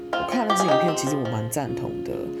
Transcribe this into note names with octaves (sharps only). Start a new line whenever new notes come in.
C4 F4
F3
F3 G4
G#4
D#4 G4
C4
F3
F3